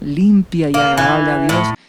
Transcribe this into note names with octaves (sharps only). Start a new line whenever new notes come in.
A#3
E3
A2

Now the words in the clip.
limpia y agradable a Dios